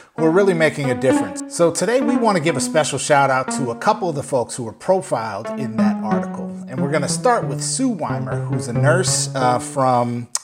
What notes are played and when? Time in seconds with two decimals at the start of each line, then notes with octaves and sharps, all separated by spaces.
0.18 A#3
0.84 B3
1.10 D4
1.16 C#4
2.02 D4
2.08 C#4
2.15 C4
2.49 B3
3.48 A#3
5.45 A3
5.78 G#3
6.11 F#3
6.78 F3
7.10 E3
7.42 D3
8.10 C3
8.32 C3
8.52 C#3
8.75 C3
9.07 C#3
9.41 D3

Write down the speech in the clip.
who are really making a difference. So today we want to give a special shout out to a couple of the folks who were profiled in that article. And we're going to start with Sue Weimer, who's a nurse uh, from